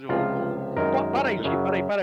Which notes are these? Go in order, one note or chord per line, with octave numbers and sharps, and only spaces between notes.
C#2 C3 F3 F4
F#2 D#3 G#3 A#4
F#2 C#3 F#3